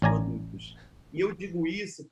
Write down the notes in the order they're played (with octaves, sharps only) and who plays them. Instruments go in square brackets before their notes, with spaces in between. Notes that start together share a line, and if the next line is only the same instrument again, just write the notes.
[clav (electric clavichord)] A1 C#4 D5 G#5 A#5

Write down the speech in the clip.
produtos. E eu digo isso